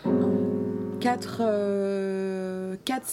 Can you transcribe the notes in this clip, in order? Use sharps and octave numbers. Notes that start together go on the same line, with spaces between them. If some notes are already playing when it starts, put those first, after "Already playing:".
G#2 B2 F#3 C4